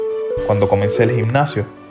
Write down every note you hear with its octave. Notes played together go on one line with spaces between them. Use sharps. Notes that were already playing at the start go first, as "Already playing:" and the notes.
Already playing: A4
B4
B4
A4
F#4
A4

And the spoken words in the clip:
Cuando comencé el gimnasio,